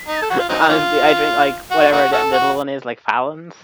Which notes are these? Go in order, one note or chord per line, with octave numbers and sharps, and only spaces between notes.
D#4
A4
F#4
F4
F#3 C4 D#4
A#3 C#4 F4
F#4
A#3 D#4 F#4
C#4 F#4 A4
F#4